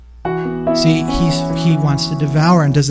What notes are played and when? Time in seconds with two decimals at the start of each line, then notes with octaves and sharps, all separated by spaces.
0.25 E3 F#4 F#5
0.45 B3
0.67 B3 E4 E5
0.87 E3
1.08 E3 C#4 C#5
1.29 E3
1.50 E3
1.70 E3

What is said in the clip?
See, he's he wants to devour, and does